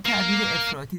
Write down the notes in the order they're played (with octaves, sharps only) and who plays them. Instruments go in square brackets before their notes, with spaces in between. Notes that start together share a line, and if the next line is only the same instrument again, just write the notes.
[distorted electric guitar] A#3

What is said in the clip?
تعبیر افراطی